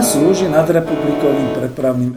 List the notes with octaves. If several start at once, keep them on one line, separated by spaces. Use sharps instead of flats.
G#2 B2 D#3 F#3 G#3 D5
D3 E3 F#3 A3 C#4 D#4